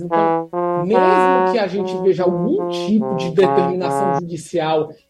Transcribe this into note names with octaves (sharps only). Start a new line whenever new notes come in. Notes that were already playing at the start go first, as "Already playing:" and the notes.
E3
F3
F#3
F#3
F3
F3
C3
C#3
C#3